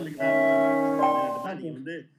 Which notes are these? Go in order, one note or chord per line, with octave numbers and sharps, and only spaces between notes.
D#3 C#4 E5
D5 G5 C6